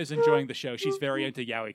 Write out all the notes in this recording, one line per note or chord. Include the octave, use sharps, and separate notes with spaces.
A#4
G4
D#4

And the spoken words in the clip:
is enjoying the show. She's very into yaoi